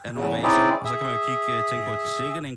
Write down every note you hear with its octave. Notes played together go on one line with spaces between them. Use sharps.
E2 C#3
C4 C#4 D#4 E4 G#4 D5
G#4 E5